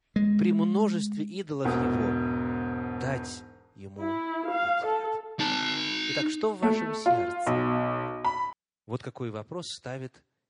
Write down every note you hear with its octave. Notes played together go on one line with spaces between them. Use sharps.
G#3
E1 G#2 B2
E4
F5
A4
D#4 A5
A3
F4
B1
B5